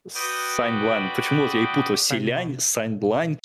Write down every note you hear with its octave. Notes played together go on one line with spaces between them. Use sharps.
F#4 B4 D5 G5 D#6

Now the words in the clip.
Саньлан. Почему вот я и путаю? Селянь, Саньлань.